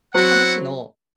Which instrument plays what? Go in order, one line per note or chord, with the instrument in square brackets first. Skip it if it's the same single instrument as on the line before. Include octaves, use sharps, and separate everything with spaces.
[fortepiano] F#3 C4 [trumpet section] E4 F#4 F#5